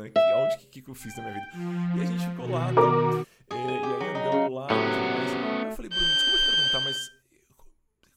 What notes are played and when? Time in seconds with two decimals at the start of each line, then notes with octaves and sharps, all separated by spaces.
0.16 E5
0.98 G5
1.51 F3
2.38 B2 D#3 F#4
2.77 A#4 D6
3.51 G#4
3.68 G#5
3.83 G4
4.00 F#3
4.15 D#4
4.32 C#3
4.70 A2 C3 F#3 B3 C#4
5.42 A3
5.94 G6